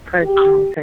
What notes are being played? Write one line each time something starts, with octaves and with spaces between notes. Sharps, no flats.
G4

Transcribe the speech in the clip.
stress, hein, c'est